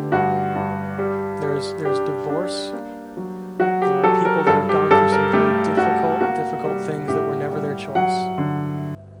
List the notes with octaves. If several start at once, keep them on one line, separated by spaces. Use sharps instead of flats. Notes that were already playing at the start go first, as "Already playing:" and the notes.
Already playing: D3 A3 G4
G2 F#4
G2
G3
G3
D4 G4
D4
A#3
F#3
F#3 F#4
G4
F#3 A4
A#4
G2 A4
G4
G2 A4
A#4
A3 G4
G2 F#4
A#3 F#4
G3
A2 G4
G3
F#3 F#5
D3